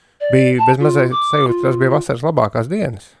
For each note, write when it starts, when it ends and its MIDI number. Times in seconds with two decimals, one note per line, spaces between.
0.20 0.48 74
0.59 0.72 81
0.80 1.07 65
1.11 1.47 86
1.47 2.00 65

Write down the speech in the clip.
bija bez mazliet sajūta, ka tas bija vasaras labākās dienas.